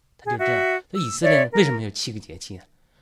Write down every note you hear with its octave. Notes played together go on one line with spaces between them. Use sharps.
G#4
F#4 E5
E6
C#5 D5 E5
A#4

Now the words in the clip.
他就是这样。那以色列为什么有七个节气呢？